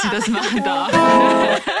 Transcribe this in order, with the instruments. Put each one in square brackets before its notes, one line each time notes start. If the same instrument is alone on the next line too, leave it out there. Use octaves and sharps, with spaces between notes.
[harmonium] C#4
[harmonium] F3 G#3 A3 [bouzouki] C4 E4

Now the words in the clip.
sie das machen darf.